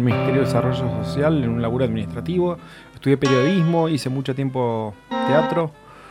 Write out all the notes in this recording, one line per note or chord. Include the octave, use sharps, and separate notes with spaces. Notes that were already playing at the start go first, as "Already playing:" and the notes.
E2 C3 C#5 D5
C#4
A#3 C4 A#5